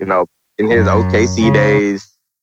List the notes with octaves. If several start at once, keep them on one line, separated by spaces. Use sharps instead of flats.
F#2
C#3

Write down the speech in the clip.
you know, in his OKC days,